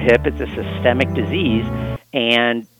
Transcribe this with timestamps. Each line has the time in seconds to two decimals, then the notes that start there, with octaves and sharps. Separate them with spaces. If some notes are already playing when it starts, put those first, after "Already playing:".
Already playing: D2 D3 A3
0.52 F#2 E3 G3
1.44 C#2 B2 A3 C#4